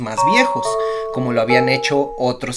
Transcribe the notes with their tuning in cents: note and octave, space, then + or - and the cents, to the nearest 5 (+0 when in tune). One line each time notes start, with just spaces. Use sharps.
C#5 +10 A#5 +0 C#6 +10
A4 +15 E5 +0 C#6 +0
A#4 +0 G#5 +0